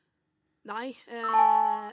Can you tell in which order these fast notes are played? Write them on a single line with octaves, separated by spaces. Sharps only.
E6 C#6 A5 G#5